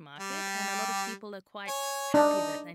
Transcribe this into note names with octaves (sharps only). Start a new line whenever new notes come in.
G3 G4
C#5 G#5
D4 D#4